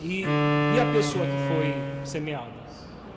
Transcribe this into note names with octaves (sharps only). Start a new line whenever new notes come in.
D3
C#3